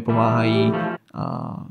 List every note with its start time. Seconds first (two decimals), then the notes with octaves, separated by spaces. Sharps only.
0.09 E3 G3
0.41 E4
0.53 G4
0.63 A3
0.73 F3 A3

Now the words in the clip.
pomáhají a,